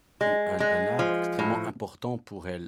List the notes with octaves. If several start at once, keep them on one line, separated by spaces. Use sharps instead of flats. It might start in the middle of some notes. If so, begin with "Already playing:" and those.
G#3
G#3
F3
A2